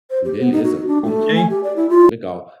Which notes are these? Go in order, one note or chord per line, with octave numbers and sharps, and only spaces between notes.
C5
G4
B3
D#4
F#4
D4
A3
G#5
G4
D5
E4
F4